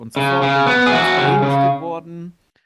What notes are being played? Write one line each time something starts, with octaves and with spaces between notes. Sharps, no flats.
C#3
C#3
B3
G#4
E3 F#4
C#3
C#3